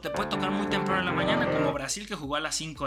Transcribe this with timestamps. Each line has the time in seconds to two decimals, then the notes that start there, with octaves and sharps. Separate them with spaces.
0.06 D5
0.14 D2 C5
0.33 D3 G3 D4
0.52 D2
0.71 D3 G3 D4
0.90 F2
1.09 C3 D#3
1.19 D5
1.27 F2 D#5
1.37 D5
1.47 C3 D#3 C5
1.56 A#4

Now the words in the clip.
te puede tocar muy temprano en la mañana, como Brasil que jugó a las 5